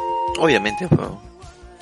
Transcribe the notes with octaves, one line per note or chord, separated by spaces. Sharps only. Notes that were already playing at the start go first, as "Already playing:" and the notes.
Already playing: F4 A4 C5 A#5
G#5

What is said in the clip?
Obviamente, pero...